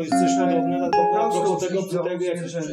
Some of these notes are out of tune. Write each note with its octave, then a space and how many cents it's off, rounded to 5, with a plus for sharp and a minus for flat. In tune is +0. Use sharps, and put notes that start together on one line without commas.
C#4 -45 F5 +0
G#4 +0 G#5 +0